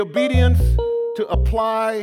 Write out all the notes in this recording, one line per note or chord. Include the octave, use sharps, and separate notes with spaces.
D5
E2
A#1
A#4
B1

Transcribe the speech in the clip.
obedience to apply